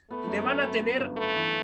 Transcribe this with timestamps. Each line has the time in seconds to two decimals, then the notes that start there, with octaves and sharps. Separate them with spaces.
0.10 A3 B3
0.27 F#2
0.45 F#2
0.64 B3
0.81 B3
0.99 G1
1.17 A3 B3
1.35 E3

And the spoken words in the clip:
le van a tener